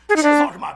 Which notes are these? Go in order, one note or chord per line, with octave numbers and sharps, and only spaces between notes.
G#4
D#4
D4